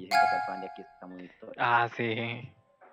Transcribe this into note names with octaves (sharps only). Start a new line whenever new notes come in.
F5 F#5 G#5 F6 G#6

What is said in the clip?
Yo siento que el pan de aquí está muy histórico. Ah, sí.